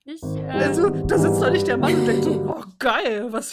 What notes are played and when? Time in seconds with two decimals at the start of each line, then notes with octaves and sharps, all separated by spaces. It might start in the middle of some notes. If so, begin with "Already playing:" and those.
0.23 G#1
0.54 G#2 E3 G3
0.86 G#1
1.17 G#2 E3 G3
1.48 G2
1.79 D3 F#3 A#3 D#4
2.10 G2